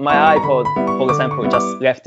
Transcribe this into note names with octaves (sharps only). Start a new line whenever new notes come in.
G3 B3 E4 C#6
C#6
A#5
D3 B5
B5
G3 B3 E4
C#6
D3 D6
C#6
G3 B3 E4
D6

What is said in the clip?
my iPod, for example, just left